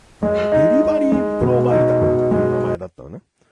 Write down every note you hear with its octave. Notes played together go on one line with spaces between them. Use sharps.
G#3
D#4
D#4
G#3
B2
D#4
B2
G#3